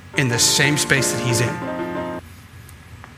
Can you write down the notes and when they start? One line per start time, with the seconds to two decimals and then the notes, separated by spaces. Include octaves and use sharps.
0.14 G2
0.30 D3 F3
0.47 G2
0.63 D3 F3
0.79 A#2
0.96 F3 G#3 D4 F4
1.13 A#2
1.29 F3 G#3 D4 F4
1.46 F3
1.62 C4
1.67 D#4
1.79 F3
1.95 C4 D#4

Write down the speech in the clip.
in the same space that He's in.